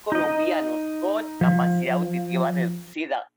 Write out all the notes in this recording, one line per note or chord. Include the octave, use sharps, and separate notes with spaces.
D#4 D#5
F3